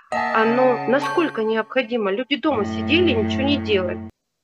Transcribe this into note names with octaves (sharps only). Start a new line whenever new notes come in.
A#3 D#5 E5 F#5 G#5 A5
C#3
A5 C#6 G6
F#2 A2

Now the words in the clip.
оно насколько необходимо. Люди дома сидели, ничего не делали.